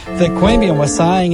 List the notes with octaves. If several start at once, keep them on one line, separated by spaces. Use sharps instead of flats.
F#3 E4 A4 C5 E5 D6
G#4 A#4 C5 C#5 F5 A5
A3 G#4
D4 A4